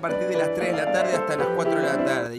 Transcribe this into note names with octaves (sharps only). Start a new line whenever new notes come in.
G2 B4 D5
E3 B4 D5
A3 D5 F5
D5 F5
G2 D5 F5
C5 E5
G2 A4 C5
F3 G4 B4
E3 E4 G4
C4 E4
G3 D4
C4 E4